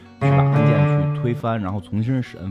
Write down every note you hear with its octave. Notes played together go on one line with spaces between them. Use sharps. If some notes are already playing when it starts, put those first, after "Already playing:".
C#3
D3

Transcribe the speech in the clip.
去把案件去推翻，然后重新审。